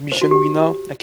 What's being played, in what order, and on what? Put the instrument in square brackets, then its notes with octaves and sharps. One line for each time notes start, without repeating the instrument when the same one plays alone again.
[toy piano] C5
F#4
G4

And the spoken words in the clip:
Mission Wina, avec